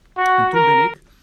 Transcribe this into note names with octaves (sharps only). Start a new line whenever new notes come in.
F#4
A#4